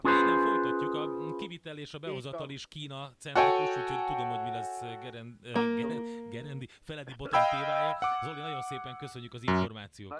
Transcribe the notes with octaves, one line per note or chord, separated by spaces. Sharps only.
C#4 F4 G#4 B4 C5
F#4 A4 C#5 G5 G#5
A#3
D#5 F5 G5 B5 E6 G#6
F#5 D6
F#2